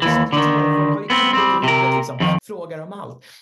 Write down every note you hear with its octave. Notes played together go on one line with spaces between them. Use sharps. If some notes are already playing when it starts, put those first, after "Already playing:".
D#2 E3
D3 D#3
B3 C4
G3 C4
C3 A#4
F2 D#3